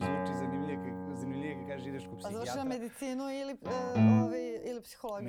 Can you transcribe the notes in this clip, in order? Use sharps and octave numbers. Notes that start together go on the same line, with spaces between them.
F#2
F#2
A2